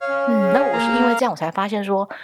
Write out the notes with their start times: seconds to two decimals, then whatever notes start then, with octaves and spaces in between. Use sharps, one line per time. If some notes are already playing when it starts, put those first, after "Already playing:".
Already playing: C#5 F5
0.08 C#4
0.41 G#4
0.73 A#3 F5 A#5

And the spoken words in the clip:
嗯，那我是因为这样我才发现说，